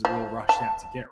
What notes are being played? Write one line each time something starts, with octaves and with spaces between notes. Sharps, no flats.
F3
A5